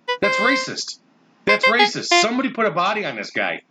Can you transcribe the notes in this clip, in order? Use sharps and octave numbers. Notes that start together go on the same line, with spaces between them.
B4
C5
C5
C5
G#4
F4